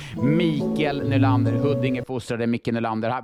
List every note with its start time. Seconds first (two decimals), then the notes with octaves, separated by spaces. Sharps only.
0.14 E3 A3 E4 B4
0.58 A3 C#4 F#4 A4 C#5
1.02 A2 A3 C#4
1.45 B2 B3 A4 C#5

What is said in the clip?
Mikael Nylander, Huddinge-fostrade Micke Nylander.